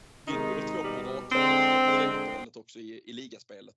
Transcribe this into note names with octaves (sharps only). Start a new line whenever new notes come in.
C3 D#3 G#3 D#4
B2 G3
D3 G#3 C4
D3 G#3